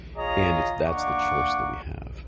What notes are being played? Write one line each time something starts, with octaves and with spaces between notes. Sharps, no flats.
F4 G#4 C#5 D#5 A#5
A#3 D4 F#5 C#6 D6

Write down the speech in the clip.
And it's that's the choice that we have.